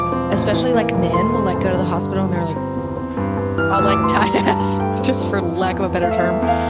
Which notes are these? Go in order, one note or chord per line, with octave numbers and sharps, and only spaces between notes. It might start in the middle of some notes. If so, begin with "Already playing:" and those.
Already playing: E1 F3 D6
C4
A1
E3
A#3
E1
A3 C6
C4
G2
D3
G3
G1
G3 A#5
C4
E2
C4
G2
G2
E3 F6
E6
D2
D6
D2 C6
G3 A#5
G2
A5
G2
A3 G5
C4
F2
F3
E2
E2
A3 F5
E5
E2 F5
E2
F5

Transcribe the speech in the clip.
especially like men, will like go to the hospital and they're like, all like tight ass, just for lack of a better term.